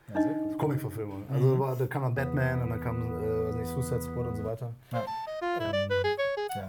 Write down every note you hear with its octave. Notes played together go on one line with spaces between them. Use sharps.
D4 D#4 D#5
E2 B3
C5
A5
D#5
F4
E4
D5
B4
G#4
C#5
G#4
F#5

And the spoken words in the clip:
Ja, sehr cool. Comic-Verfilmung. Also mhm. war, da kam dann Batman und dann kam äh, weiß nicht, Suicide Squad und so weiter. Ja. Ähm, ja.